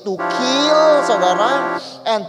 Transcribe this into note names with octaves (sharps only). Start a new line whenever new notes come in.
F3 D4 E4 F4 G4 C#5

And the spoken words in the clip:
to kill, saudara, and